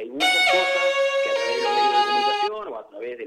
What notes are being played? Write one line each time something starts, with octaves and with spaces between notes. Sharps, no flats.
F#5
C#5
A#4
G#4
G#4